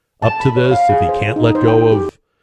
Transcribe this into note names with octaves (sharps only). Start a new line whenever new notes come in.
A5
B5
C#5
F5
G#4
C5
D#4
C5
G5
G4